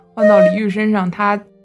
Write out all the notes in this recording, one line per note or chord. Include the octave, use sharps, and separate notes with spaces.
D#5